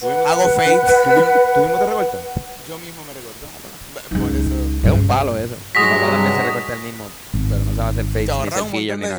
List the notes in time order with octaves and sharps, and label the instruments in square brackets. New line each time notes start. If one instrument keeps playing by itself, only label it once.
[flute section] B4 F#5
[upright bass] C#2 D#4
G2 C#3
[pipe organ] G2 F#3 [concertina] G#3 F#4 [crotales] D#6 A#6 B6
[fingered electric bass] G#1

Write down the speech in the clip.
¿Tú mismo- Hago tú- fades. ¿Tú, mismo- tú mismo te recortas? Yo mismo me recorto. Por eso. Es un palo eso. Mi papá también se recorta el mismo, pero no sabe hacer fades Te ni ahorras un cerquillos montón ni de nada.